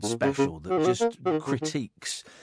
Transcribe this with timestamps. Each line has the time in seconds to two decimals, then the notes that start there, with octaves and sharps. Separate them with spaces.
0.03 G#2
0.08 A#2
0.24 C#3
0.39 C#3
0.70 F#3
0.78 D#3
0.85 F#3
1.01 A#3
1.26 F#3
1.31 D#3
1.47 C#3
1.62 D#3